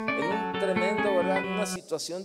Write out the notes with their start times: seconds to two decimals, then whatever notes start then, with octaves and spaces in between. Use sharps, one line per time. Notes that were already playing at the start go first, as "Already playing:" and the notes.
Already playing: A3
0.08 C#4 D5
0.22 A#4
0.31 F#3 A4
0.54 F#3 A4
0.76 A3 A4
0.98 C#4 G#4
1.06 A4
1.22 F#3
1.36 B4
1.44 F#3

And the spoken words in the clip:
en un tremendo, ¿verdad? Una situación